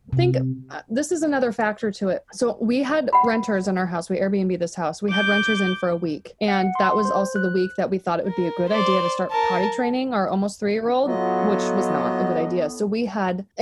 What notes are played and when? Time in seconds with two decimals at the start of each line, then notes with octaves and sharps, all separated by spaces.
0.13 C3
3.13 F#5 B5
5.09 D6 G6
6.48 F#5
6.75 C6
7.05 C5
7.36 F#6
8.27 A#4
8.68 C5 D5
9.30 A#4 A5
11.07 A2 F#3 B3 F4 D#5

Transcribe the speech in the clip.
think uh, this is another factor to it. So we had renters in our house. We Airbnb this house. We had renters in for a week. And that was also the week that we thought it would be a good idea to start potty training our almost three year old which was not a good idea. So we had,